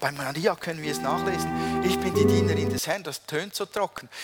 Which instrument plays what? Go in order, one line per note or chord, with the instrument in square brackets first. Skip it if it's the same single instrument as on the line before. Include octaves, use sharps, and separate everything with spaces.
[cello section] E2 G4
[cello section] G2 A3 B3 [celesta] G4 G#4